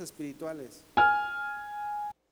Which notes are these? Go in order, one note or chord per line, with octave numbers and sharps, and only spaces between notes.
G#5 F6